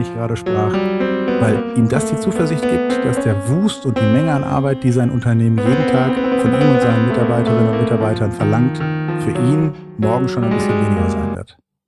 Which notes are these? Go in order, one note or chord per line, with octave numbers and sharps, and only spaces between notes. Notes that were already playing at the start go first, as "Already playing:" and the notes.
Already playing: F3
F#3
G3
C4
B3
A#3
A3
B3
B3
C4
C#4
C4
B3
C4
B3
C4
B3
C4
B3
C4
B3
C4
B3
C4
B3
C4
B3
C4
B3
C4
B3
A3
A#3
A3
A#3
F3
D#3
D#3
F3
F#3
F#3
G3
G#3
G3
G#3
A#3